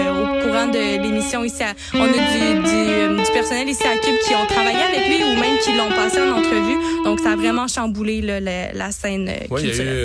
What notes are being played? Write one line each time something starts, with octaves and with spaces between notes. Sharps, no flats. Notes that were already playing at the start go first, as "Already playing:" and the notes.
Already playing: C#4
C4
D4
D#4
E4
D#4
A4
A4
A4
G#4
G4
F#4
G4
G#4
G#4
A4
G#4
F#4
F#4
E4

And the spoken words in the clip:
au courant de l'émission ici. À, on a du, du, du personnel ici à Cube qui ont travaillé avec lui ou même qui l'ont passé en entrevue. Donc, ça a vraiment chamboulé là, la, la scène euh, Oui, il y a culturelle.